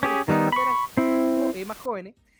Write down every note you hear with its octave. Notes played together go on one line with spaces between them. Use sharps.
C#4 G4 G#4
D#3 G3 B3 D#4
B5 C#6
C4 E4